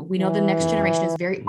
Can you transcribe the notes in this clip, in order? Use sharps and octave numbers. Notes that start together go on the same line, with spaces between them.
E3